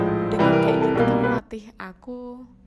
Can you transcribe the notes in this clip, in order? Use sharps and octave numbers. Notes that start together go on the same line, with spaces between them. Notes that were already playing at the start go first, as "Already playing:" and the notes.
Already playing: A#1 A2 F3 G#3 C5
C2 C3 E3 G3 B4
A#4
A4
A4
C2 B2 G3 A#3 A#4
B4